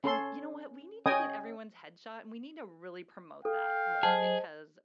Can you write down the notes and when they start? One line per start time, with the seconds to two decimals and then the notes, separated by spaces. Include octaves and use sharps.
0.04 C#4 A4 C6
1.06 C#4 D#5 G5 G#5 D#6
3.45 A4 F5 G5
4.03 F#3 G#4 C5 D#5 A5